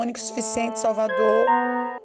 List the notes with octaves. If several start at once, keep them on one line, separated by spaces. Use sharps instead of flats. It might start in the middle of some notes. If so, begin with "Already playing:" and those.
A3
C5 G#6
B3 A#5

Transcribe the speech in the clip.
único e suficiente Salvador.